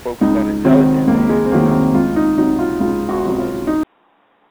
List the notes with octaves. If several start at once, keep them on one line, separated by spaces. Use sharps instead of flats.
C#2 D#4
C3 D#3 F#3 C4
C#2 A#3
G#3
C4
C3 D#3 F#3 A#3
C4
C#2 F4
D#4
C3 F#3 D#4
F4
C#2 F4
F#4
C3 F#3
F4
D#4